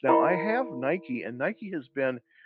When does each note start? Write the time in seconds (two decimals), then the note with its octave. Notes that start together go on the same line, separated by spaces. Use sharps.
0.08 E4 A#4 D#5 G5 A#5 B5